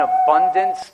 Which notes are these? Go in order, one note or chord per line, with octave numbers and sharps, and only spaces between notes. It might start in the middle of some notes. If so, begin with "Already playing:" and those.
Already playing: F#5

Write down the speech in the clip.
abundance